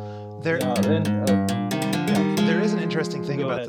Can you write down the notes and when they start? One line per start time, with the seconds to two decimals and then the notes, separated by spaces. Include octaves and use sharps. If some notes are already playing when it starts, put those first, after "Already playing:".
Already playing: G#2
0.61 G2
0.76 G2
0.83 G#2
1.05 G#2
1.27 G2
1.49 A#2
1.71 C3 D#3
1.82 G3
1.93 D3 F3
2.08 G#3
2.15 D#3 G3
2.37 F3 G#3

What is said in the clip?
There, yeah, and uh, yeah. There is an interesting thing Go about ahead.